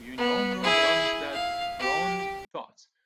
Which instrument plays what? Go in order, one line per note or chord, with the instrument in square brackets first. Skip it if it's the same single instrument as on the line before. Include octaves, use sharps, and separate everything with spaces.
[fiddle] B3
E4 G#4
F5
G4